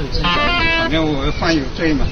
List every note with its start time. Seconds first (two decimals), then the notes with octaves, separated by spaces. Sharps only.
0.24 F3
0.36 D4
0.48 F4
0.60 E4